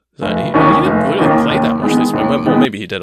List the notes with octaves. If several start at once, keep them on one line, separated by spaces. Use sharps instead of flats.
F1
D#2 D#3 A#3 C#4
F1
D#2 D#3 A#3 C#4
D#2
D#3 G#3 B3
D#2
D#3 G#3 B3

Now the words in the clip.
And he, and he didn't really play that much. At least, well, maybe he did.